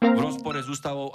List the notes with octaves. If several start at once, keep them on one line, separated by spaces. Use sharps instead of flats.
A#3 C4 A#4 F5 A#5
E6